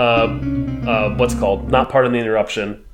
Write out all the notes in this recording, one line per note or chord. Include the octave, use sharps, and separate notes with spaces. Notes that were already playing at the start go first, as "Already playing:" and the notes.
Already playing: B2
C2 D4
C#4
B2
C4
A#3
C2 B3
A#3
C2
C#3 A#3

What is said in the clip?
uh, uh, what's called not part of the interruption,